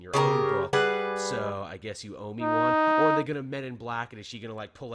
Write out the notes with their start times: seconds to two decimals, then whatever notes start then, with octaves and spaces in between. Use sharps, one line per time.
0.14 C#3 G4 G#4 A#4
0.73 G3 G#4 B4 F#5
2.42 D#4